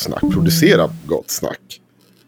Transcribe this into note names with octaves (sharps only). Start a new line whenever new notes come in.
D4
F#3
D#3
E3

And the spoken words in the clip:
snack, producera gott snack